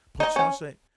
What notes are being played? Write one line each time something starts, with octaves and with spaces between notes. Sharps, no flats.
D#4
C#4